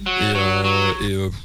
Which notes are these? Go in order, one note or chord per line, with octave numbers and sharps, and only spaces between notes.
F#3
F#3
F#3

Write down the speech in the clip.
et euh, et euh,